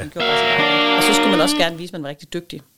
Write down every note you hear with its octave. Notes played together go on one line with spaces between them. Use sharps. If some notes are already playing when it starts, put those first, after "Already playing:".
F#3 A#3 E5 F5
D4